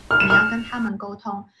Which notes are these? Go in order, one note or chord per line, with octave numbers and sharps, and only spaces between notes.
F6
E7
F6